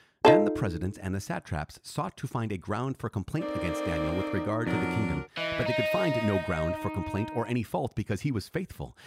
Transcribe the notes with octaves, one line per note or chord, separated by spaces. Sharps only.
D#4 F4 A4
D3 A#3 C4 D#4 D5
F2 F#3 D4 A#4
E3 D#5
D#4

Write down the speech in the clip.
then the presidents and the satraps sought to find a ground for complaint against Daniel with regard to the kingdom, but they could find no ground for complaint or any fault because he was faithful,